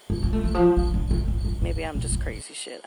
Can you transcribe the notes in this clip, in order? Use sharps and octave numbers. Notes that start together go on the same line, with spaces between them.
A#3
A#3
A3
E3
F3
D3
D3
C#3
A2
G2
A2
A#2
C#3